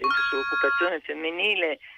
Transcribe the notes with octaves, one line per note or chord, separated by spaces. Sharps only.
C#6
F6
G#6